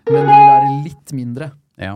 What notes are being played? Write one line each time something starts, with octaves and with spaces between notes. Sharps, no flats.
A#4
G#4
F#4
G#4